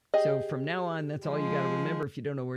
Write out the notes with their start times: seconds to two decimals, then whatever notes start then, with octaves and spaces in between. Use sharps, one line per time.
0.14 G4 G#4 D#5
1.26 F3 G#3